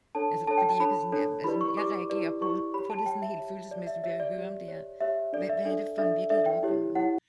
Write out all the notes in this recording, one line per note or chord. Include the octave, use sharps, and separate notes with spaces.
D4 A4 C#5 A5
D4 A4 C#5 A5
G5
A5
D4 A4 C#5 B5
D4 A4 C#5
E4 G4 B4 D5 B5
C#6
E4 G4 B4 D5 D6
E4 G4 B4 D5
E4 G4 B4 D5 C#6
G4 C#5 B5
A5
G4 C#5 G5
E5
G4 C#5
G4 C#5 D5
E5
G4 C#5 E5
D5
G4 C#5
G4 C#5
G4 C#5 E5
D4 A4 D5
E5
D4 A4 D5
D4 A4 D5 E5
D4 A4 D5 E5
G5
E4 G4 C#5
E4 G4 C#5 F#5